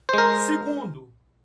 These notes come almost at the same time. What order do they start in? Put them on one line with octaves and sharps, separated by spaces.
C5 G#3 A#4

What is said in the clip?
Segundo,